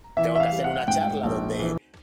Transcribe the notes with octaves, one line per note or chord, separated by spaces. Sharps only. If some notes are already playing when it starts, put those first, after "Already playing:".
E3 E5
E5
F5
G3
F#5
G#2 G5
A#1
E3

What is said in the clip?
Tengo que hacer una charla donde